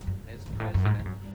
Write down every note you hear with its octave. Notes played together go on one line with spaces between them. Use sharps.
F#2
G#2
A2
F#2
G#2
G#2
F#2